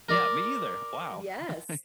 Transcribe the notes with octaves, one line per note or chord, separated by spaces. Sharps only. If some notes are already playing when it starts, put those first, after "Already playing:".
A#4 D5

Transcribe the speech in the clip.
Yeah, me either. Wow. Yes.